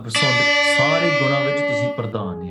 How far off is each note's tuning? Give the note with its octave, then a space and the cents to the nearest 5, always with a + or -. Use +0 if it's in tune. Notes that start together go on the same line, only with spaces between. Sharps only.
D4 -30 D5 +0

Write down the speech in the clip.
ਪਸੰਦ ਸਾਰੇ ਗੁਣਾਂ ਵਿੱਚ ਤੁਸੀਂ ਪ੍ਰਧਾਨ